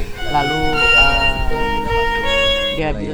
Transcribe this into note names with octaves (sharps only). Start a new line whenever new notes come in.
F#5
A#4 F6
A#4
A#4
C#5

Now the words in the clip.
Lalu eh, dia